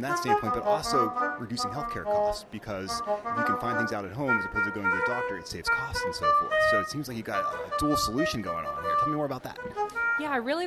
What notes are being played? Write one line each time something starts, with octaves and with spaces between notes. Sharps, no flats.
F4
G#4
B3
G#3
A#3
B3
B3
D4
B3
A#3
G#3
A#3
G#3
A#3
D4
B3
B3
D4
A#4
A#4
A#4
B4
A#4
B4
A#4
B4
D5
D#5
D5
B4
D5
D5
D#5
D5
D5
B4
D5
B4
G#4
A#4